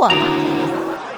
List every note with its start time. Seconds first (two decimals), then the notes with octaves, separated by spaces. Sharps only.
0.10 D#2 D3 E4 F#4 A#5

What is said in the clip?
了，